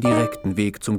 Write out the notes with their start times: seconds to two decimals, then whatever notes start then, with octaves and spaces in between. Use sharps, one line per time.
0.05 D5
0.11 D#4
0.17 D5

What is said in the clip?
direkten Weg zum